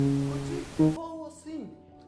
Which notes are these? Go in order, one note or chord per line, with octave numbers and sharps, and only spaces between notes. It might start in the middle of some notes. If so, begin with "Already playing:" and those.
Already playing: C#3
D#3